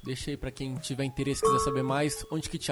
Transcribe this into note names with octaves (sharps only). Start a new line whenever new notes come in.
A4 C#6 E6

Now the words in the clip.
Deixa aí para quem tiver interesse, quiser saber mais, onde que te